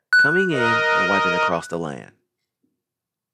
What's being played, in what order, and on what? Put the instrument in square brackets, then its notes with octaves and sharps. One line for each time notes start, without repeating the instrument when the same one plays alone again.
[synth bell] F#6
[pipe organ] A#4 D#5